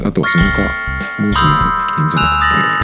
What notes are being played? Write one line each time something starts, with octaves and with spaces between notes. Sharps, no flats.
C#6 F6 A6 A#6 C7 C#7
B5 C6 D#6 E6 G6
G#5 E6 F#6 E7 F7
D#6 A6 A#6 F#7